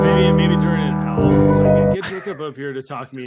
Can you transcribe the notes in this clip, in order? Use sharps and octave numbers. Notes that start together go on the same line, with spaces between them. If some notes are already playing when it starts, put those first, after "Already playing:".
Already playing: D#2 D#3 G3 B4
G1 G2 G3 A#4
B4
B4
D#5